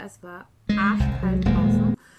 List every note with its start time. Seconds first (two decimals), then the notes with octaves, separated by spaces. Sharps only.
0.69 G#3
1.00 C2
1.23 F#3
1.45 D#1 G#3 A#3